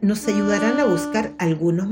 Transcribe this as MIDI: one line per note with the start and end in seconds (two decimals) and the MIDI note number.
0.21 1.45 62